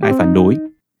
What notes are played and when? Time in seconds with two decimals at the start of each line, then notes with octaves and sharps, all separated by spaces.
0.03 G4
0.11 C4
0.19 D#4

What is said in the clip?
ai phản đối.